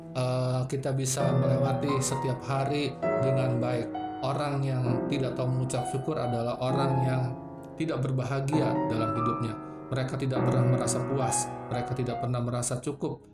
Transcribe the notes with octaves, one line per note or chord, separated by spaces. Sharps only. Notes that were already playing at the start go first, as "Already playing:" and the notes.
Already playing: E3
E2 B2 F#3 D5
C#5
G5
C6
A#5
F5
G#2 D#3 F#3 E5
F#5
C2 C3 F3
F#5
F#5
F2 C#3 E3 G#5
A5
G#5
D2 C3 D#3 F#3 A5
A#5
E6
D6
D#6
C2 B2 F#3
G5
G#5
F#5
F5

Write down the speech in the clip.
uh, kita bisa melewati setiap hari dengan baik. Orang yang tidak tahu mengucap syukur adalah orang yang tidak berbahagia dalam hidupnya mereka tidak pernah merasa puas, mereka tidak pernah merasa cukup.